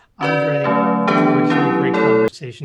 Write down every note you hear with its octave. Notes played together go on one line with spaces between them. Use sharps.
C#4 F#4 B4 D5
D3 F#3 A3 C#4
E3 B3 D4 G4 B4
F#3 C#4 E4 G4
A3 E4 A4 C#5